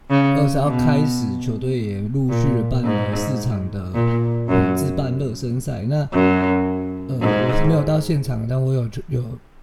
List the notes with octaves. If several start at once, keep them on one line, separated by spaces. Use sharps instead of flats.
C#3
B2
A#2
G#2
A#2
F#2
F#2
G#2